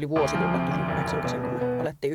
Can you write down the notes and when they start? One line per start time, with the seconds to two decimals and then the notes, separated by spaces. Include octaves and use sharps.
0.16 D2
0.34 F3
0.53 C3
0.71 D2
0.88 E1
1.07 E1
1.25 B2
1.43 B2
1.61 B3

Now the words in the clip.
yli vuosi tunnettu silloin Eksan kanssa, kun me alettiin